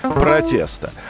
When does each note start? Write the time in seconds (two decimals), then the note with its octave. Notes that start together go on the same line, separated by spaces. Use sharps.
0.04 C4
0.10 D#3
0.16 C#3
0.22 F#3
0.28 E4